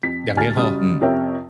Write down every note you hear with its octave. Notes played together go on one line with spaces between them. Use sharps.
F2 B6
D2 G#5 F6 A6
F#1 G3 F#4 D#6
F2 C3 A#4 C#5 E5 G5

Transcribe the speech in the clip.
两年后，嗯，哎，